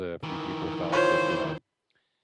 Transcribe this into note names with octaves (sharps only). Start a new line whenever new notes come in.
D#3 E3
F4 C5 C#5